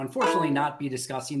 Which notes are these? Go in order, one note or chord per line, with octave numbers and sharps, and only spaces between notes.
E4 A4 B4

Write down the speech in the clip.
unfortunately not be discussing